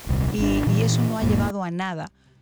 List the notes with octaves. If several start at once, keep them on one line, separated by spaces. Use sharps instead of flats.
D#1 C2
G#1 D3 D4
A#2 E3
E1 E2 G#2 A#3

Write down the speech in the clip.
y, eso no ha llevado a nada,